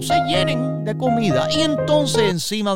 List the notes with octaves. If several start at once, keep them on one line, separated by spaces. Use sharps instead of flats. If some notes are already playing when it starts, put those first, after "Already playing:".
Already playing: D#3 C4 F4 G#4
F5
D#3 C4 F4 G#4 D#5
D#3 C4 F4 G#4 F5
D#5
D#5
D#3 C4 F4 G#4 C5
A#4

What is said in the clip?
se llenen de comida y entonces encima